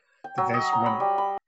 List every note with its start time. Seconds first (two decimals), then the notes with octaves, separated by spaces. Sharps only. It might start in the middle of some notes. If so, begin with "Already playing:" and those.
0.24 G5
0.38 F#3
0.54 D#5
0.73 A#5
0.86 B5
1.00 G3
1.18 B5